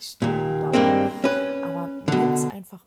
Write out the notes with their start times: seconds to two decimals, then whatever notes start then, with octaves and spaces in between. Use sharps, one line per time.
0.22 D#2 A#2
0.73 G2 G3 G#3 A#3 C4
1.24 C#4 B4
2.08 B2 D3